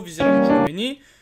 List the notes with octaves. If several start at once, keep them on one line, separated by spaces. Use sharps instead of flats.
E3 G3 A#3 C#4
D4